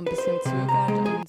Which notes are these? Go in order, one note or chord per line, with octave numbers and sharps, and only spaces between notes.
B4
C5
C3
A#5
G#3
G#4